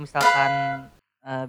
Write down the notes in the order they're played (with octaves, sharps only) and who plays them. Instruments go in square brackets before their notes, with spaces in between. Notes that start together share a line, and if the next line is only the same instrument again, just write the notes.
[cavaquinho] B4 F5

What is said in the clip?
misalkan eh,